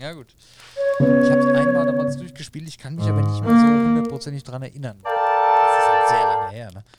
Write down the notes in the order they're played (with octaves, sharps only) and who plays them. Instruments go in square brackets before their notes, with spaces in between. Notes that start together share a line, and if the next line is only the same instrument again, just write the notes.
[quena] C#5
[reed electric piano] C#3 B3 [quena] C#5
[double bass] G#2
A#3
[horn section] A4 A#4 D5 F5 G5 A5